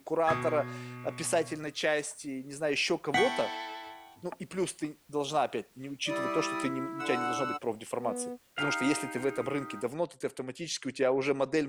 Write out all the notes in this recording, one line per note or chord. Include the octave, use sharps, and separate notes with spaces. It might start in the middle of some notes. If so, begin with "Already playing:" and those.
B2 D#6 G#6
B3 E4 A4 F#5 G5 C#6 B6
G3 E4 D5 D#6
D3 F#5 E6
B3
D#4 G4 F5